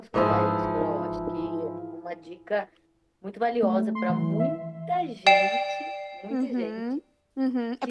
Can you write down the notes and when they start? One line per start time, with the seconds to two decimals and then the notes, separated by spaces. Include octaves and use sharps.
0.14 G#2 E3 F3 E4 G#4 F5
3.63 A3
3.95 C6
4.10 E3
4.40 E5
5.27 D5 G5 C7 E7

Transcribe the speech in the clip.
escutar isso, Carol. Acho que é uma dica muito valiosa para muita gente, muita gente. Uhum. É que